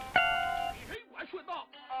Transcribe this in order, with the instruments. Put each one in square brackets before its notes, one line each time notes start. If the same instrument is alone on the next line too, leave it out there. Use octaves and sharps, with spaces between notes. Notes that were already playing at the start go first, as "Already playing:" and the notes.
[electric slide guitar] F5 F#5